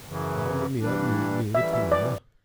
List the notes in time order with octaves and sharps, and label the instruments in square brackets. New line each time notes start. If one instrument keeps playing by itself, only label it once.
[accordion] F#2 C#3 E3
G2 E3 G3 D4
[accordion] F#2 E3 G3 [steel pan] E5
[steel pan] E5
D5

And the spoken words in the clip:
da. Ja, men mye, mye, mye rutine.